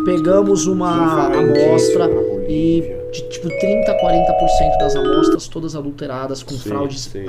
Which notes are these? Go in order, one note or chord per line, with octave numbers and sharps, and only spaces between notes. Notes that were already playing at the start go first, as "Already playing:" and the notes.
Already playing: D#4
E4
F#4
A4
B4
C#5
D#5
C#5
E5
F#5
F#5
E5
F#5
E5
G#4
F#4
D#4
E4